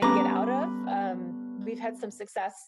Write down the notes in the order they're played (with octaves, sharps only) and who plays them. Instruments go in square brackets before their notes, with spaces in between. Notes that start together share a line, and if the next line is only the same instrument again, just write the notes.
[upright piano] G3 A3 C#4 [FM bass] B3 [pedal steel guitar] B4 D6 [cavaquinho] A#5